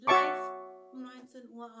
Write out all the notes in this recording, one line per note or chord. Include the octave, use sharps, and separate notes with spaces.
F#4 C#5 E5 A5 C#6 D6